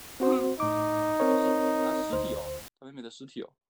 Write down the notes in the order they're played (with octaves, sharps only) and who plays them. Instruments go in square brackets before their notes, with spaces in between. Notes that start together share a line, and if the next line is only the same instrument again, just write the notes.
[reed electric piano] C4 F#4 C5
[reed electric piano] A2 D6 [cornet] D#4
[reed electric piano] C4 A#4 C#5
D2 C5